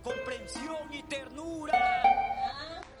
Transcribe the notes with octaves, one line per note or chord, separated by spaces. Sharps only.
C5
D#4
F#5
G5